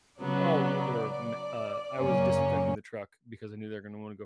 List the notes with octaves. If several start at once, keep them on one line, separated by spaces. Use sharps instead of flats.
C#3 F#3 B3 D5
F#2 C#3 F#3 A#3 C#4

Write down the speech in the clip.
oh, they were. Uh, I was disinfecting the truck because I knew they were gonna want to go